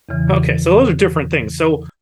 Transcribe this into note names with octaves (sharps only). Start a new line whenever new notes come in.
E2 C#3 E3